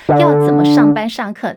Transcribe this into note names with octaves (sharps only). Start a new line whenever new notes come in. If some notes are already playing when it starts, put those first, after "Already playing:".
D3